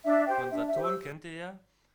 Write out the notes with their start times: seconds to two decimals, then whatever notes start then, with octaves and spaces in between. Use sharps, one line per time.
0.05 D4 E5
0.27 G4 C5 G5
0.51 D4 E5
0.68 E5
0.75 G4 C5
0.84 E6